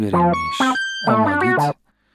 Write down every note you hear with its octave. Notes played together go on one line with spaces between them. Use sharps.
F3
C#6
C4
G6
A3
D4
F#4
D3